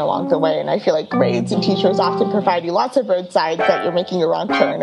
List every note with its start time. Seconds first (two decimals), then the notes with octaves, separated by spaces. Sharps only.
0.14 C#4
1.11 B2 F#3
1.54 F3 G#3 G4
2.04 C6
3.59 A4 C#5 D#5 E5 F#5 G5
4.49 C#4 G#4 F5 G5 C6 C#6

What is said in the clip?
along the way. And I feel like grades and teachers often provide you lots of road signs that you're making a wrong turn